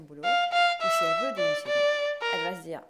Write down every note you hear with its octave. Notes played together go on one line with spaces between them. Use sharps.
F5
F5
E5
D5
D5
A#4